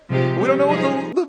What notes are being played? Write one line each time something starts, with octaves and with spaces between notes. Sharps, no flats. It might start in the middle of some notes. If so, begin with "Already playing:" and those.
C3 F3 G#3 D#4 G4
C3 G3 C4
F3 G#3 D#4 G#4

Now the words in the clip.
And we don't know what the, the